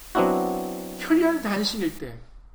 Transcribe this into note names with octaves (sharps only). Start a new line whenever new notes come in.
F#3 B3 C4 D4 E4 F#4